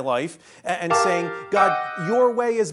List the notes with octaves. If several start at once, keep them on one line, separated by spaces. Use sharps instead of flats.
G4 A#4 F5 A5 D6
D#5 F#5 G5 D6 E6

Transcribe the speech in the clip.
life, and, and saying, God, your way is